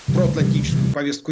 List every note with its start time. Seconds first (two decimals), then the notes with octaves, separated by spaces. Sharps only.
0.08 C3 E3 G3
0.23 D2
0.40 C3 E3 G3
0.56 D2
0.72 C3 E3 G3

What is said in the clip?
проатлантическую повестку